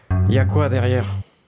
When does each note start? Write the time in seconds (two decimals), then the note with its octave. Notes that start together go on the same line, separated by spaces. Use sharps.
0.11 F#2
0.27 G#2
0.39 G2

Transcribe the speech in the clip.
y a quoi derrière?